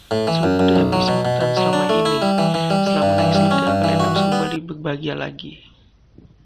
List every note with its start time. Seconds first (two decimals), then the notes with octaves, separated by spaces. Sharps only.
0.11 A2
0.27 E3
0.43 F#2
0.59 F#2
0.76 B1
0.93 F#3
1.08 B2
1.25 B2
1.41 B2
1.57 F#3
1.73 D4
1.89 A3
2.05 E4
2.22 G3
2.38 E3
2.54 E3
2.70 G3
2.86 G3
3.02 G2
3.18 E3
3.35 G3
3.51 C#4
3.67 G2
3.84 E3
4.00 F#4
4.16 G3
4.32 B3